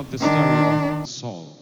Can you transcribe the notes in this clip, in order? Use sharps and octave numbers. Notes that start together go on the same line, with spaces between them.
D#3 D4